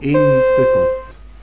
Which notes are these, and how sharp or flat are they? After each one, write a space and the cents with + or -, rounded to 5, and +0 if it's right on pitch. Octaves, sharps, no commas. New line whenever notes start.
C5 -10